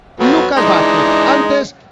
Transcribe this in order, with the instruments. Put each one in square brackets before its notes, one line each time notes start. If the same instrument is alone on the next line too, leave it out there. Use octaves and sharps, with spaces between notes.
[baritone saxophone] F2 [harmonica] F#3 B3
[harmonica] E3 D4 D#4 [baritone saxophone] G#3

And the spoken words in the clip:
Lucas Vázquez. Antes,